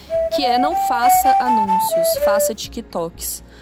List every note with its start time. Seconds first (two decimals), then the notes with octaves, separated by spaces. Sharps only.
0.11 E5
0.31 E5
0.41 F#5
0.71 G5
1.01 F#5
1.23 G5
1.45 A5
1.68 A5
1.91 E5
2.15 C#5
2.20 D5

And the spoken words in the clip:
Que é não faça anúncios, faça TikToks.